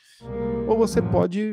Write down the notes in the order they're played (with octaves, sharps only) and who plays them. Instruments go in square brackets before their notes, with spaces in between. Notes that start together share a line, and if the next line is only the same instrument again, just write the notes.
[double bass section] C2 A#2 G3 G#3 A#3
F#2 A2 C3 F3 F#3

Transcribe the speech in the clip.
ou você pode